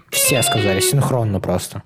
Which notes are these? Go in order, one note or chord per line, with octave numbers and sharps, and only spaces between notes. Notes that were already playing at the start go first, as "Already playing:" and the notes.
C#5
C5
F5
F5
F#4